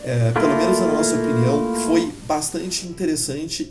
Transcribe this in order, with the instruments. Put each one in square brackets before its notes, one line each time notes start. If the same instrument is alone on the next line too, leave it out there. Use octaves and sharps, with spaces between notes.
[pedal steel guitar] A3 A#3 E4 F4